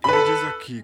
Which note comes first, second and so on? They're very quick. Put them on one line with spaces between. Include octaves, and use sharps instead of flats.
B5 B4 A4